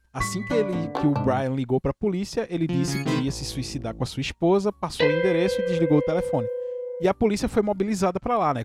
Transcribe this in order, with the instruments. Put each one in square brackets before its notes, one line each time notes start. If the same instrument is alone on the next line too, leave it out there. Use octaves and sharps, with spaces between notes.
[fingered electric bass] A2 G3 [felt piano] C#6 B6
[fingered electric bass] D3 F#3 [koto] A#3 D4 B4
[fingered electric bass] G#2 A3 C4 [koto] D3
[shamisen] F#3 G3 D4 [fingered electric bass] C#4
[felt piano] G#2 [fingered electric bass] C3 [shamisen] D4
[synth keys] F3
C#3 F4 G#5 C#7
C3 D#3 A3 B4 C5 B6
A1
[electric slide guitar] B4 C5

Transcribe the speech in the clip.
Assim que, ele, que o Brian ligou para a polícia, ele disse que iria se suicidar com a sua esposa, passou o endereço e desligou o telefone. E a polícia foi mobilizada para lá, né?